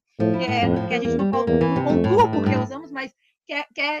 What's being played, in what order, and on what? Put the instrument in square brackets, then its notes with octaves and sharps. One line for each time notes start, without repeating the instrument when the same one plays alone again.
[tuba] A2 [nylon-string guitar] F3
[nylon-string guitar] E4
A2
[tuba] F2 [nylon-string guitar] A2
[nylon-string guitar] F3
A#3
[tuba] E2 [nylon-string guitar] A#3
[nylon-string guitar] G3
A#3
[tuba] E2 [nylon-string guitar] A#3
[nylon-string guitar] E3
C3
[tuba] F2 [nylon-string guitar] A3
[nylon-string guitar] A2
A2
[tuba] G2 [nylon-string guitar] A3
[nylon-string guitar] A2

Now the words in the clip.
que, é, que a gente não, não pontua porque usamos, mas que é, que é